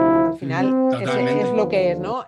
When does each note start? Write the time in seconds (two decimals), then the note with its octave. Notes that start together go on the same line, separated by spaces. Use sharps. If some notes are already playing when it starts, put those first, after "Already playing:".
Already playing: D2 C3 F3 E4
0.60 C4
1.05 B3
1.51 D#2 D3 F3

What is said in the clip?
porque al final es, lo que es, ¿no?